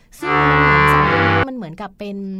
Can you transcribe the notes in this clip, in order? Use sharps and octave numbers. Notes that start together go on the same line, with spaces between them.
D2 D3 D4
D4
G2 E3 C#4